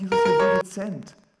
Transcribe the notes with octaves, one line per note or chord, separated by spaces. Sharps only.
A#4
A#4
C#5